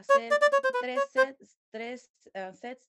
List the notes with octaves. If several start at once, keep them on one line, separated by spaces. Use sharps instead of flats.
C#5
D5
D5
C#5
C5
B4
C#5
C5